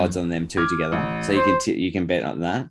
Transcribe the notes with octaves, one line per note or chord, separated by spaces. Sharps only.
D6 F6 G#6
A1
C5